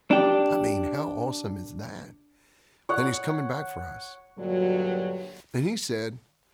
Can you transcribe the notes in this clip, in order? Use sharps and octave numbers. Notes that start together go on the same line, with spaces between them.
D4 G4
C#5 F#5
G2 A#2 D3 F#3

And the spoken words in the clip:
I mean, how awesome is that? Then He's coming back for us. And He said,